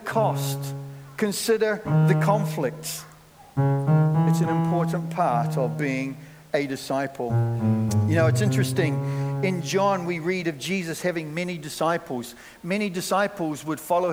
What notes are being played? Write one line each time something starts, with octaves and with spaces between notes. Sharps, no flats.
C#3
D#3
C#3
D#3
E3
E3
D#3
A#2
A2
G#2
B2
C3
C#3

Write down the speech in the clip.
cost, consider the conflicts. It's an important part of being a disciple. You know, it's interesting in John, we read of Jesus having many disciples. Many disciples would follow